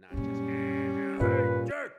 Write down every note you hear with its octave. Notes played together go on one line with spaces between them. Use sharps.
F#2 A#2 G3 C#4
G2 A#2 D#3 B4